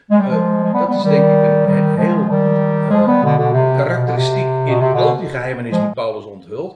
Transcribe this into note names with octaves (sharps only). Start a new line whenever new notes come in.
G#3
G3
F3 G#3
G#3
G3 B3
G3 B3
D#3 G3
D#3 G3
F3 G#3
D#3 G3
F3 G#3
G3 B3
B2 D3
B2 D3
C3
B2
D3
C3
B2
C3
B2 D3
F3 G#3